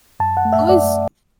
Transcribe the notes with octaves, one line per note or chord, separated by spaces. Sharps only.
F#2 A5
F#5
A3
E5
F#2 D5